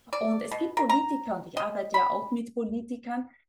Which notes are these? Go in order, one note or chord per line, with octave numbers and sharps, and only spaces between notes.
D5
B2
A#4
A#5
D#5
B5